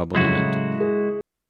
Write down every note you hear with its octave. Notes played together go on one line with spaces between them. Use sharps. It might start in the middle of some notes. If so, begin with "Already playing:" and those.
A2 C#3 F#3 G#3 E4 F#4
G#4